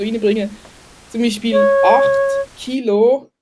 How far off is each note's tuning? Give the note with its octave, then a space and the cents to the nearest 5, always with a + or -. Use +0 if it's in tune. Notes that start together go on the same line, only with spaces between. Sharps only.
C#5 -15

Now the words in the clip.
reinbringen. Zum Beispiel 8 Kilo